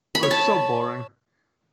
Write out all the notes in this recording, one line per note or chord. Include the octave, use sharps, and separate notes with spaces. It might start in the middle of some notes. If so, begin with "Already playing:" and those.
B5
C#5
A5